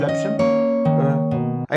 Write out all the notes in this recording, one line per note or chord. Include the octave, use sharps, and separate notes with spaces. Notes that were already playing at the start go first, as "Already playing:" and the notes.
Already playing: D#3 C#4
D#5
A#3 C#5
D#3
B2